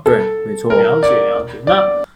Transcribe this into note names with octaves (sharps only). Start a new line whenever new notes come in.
A4
A#4
D5
D5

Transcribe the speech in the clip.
对，没错。了解了解。那